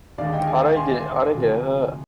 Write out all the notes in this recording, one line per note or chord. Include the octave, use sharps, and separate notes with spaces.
D#2 D3 G#3 D5 F5
D#5 G5
F5 G#5
G#5 C6
D2 C3 F3 G#3